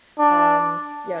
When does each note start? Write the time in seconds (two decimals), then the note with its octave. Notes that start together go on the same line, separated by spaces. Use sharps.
0.18 D4